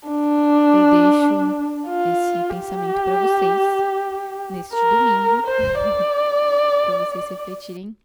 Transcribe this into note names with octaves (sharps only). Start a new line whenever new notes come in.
D4
F4
G4
A#4
C5
D5